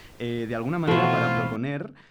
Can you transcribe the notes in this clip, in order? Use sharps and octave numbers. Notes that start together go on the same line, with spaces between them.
B2 E3 A3 C4 F4 F#4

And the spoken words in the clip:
eh, de alguna manera para proponer